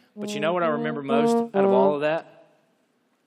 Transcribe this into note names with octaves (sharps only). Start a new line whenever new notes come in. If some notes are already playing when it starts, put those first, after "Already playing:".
G#3
A#3
A#3
G3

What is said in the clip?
But you know what I remember most out of all of that?